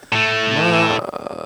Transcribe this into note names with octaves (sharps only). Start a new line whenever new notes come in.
A2 A3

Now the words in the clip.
mä,